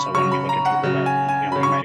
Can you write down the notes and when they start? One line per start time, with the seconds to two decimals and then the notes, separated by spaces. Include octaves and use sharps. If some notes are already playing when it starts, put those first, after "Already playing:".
Already playing: C#3 B5 C#6
0.14 C#3 F#3 C#6
0.32 B5
0.49 A#5
0.66 F#5
0.83 C#3 F#3
1.06 G#5
1.29 G#5
1.51 C#3 F#3 B5
1.63 C#6